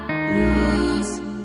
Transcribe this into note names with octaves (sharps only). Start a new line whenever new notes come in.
D#3 D#4
A#3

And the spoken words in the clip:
luz,